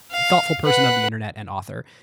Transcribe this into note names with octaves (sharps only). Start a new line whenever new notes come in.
F5
B4 F#5